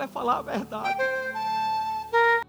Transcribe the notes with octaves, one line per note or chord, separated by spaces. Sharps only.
G5
C5
A5
A#4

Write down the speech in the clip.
é falar a verdade.